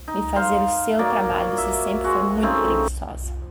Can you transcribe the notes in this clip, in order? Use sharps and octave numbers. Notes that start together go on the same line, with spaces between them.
D#4
C5 F5
F#3 A#3 D#4 D5
E5
G#3 F#4
C#3 A3 C4 D#4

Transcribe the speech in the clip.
me fazer o seu trabalho, você sempre foi muito preguiçosa.